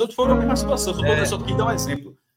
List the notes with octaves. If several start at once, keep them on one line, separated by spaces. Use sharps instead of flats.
B1 D#3 A#3 C#4
G#3
G#1 D#2
A1 C#3 C4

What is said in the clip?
outros foram a mesma situação. Só, é. só quis dar um exemplo.